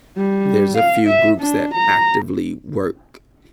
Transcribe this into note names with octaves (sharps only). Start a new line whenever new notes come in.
G3
F5
E5
D4
A#5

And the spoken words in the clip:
there's a few groups that actively work